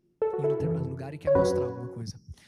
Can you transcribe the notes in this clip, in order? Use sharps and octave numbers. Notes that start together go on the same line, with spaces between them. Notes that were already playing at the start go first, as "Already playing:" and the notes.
A4
F#4
E4 A4
F#2 C#3 E3
C#5
F#2 F#3 F#4 B4